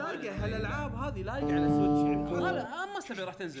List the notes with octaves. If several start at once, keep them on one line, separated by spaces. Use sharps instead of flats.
A#1 G2
D3
A1 D#3 G#3
F3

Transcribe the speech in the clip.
لايقة هالالعاب هذه لايقة على ال Switch يعني؟ ما لا ما أستبعد راح تنزل.